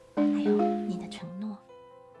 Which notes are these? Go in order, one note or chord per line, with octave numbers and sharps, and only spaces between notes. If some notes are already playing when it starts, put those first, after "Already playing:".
G#3 D4 D5
G#3 G#4
F4 F5